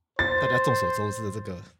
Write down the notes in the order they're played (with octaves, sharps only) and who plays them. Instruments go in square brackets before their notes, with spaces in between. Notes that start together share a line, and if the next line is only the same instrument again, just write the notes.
[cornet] C5 [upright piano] A6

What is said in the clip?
大家众所周知的这个